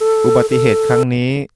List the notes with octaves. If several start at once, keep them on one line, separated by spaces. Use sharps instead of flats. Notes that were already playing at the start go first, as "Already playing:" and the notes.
Already playing: A4
A4